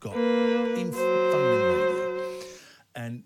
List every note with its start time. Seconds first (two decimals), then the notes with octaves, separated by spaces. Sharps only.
0.12 A#3 B4
0.95 F#3 C5